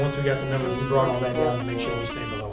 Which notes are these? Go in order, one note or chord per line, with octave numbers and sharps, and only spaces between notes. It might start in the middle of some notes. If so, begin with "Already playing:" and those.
Already playing: C#4
C4
F#3 B3
E3
D#3 B3
C4
A#2
C#4
D4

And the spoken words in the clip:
once we got the numbers, we brought all that down to make sure we stay below